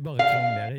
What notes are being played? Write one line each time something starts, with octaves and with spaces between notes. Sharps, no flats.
F5